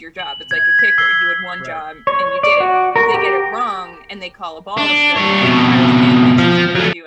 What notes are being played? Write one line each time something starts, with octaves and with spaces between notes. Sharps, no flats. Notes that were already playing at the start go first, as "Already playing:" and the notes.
F#7
G#6
B6
E6 C7 G7
C#5
D5
F#4
A#4
G4
D4
G3 C#5
F2 B2
F3
F#3 A3